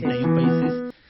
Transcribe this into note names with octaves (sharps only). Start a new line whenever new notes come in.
B3
E3
B3
B3